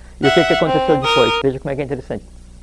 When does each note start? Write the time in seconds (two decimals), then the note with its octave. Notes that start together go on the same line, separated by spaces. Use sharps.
0.23 E5 F#5
0.66 C4
1.04 A#4 D#6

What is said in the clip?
E o que, que aconteceu depois? Veja como é que é interessante.